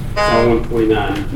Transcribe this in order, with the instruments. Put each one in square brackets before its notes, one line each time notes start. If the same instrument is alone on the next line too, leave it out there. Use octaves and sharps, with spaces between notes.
[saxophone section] G#3 [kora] B3
[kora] A#2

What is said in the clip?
Psalm 129.